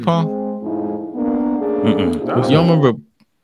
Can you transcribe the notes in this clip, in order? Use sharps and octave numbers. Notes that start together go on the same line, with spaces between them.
G#3 C4
F2 A2 F3 G#3 D#4 E4
A#3 B3 D4
A3 A#3 C#4 D4 G#4 A4
A#3 C4 C#4 D#4 F4 G4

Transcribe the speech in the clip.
Mm-mm. Pong? Mm-mm. You don't remember